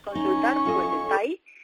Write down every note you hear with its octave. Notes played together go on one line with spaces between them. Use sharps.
C#4 D#4 C#6
F4 A4 D#5